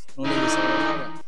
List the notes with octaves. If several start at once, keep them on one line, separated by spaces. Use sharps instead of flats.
D3 E3 D#4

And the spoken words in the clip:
no le desagradaba.